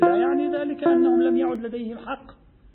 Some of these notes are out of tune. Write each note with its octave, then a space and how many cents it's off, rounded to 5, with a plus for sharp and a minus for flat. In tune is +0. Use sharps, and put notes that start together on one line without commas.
F4 -5
F4 -45